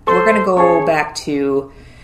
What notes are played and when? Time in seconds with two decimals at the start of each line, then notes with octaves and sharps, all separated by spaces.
0.07 A4 C5 C6
0.57 C#4 G#4 C#5 A5 C#6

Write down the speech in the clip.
We're going to go back to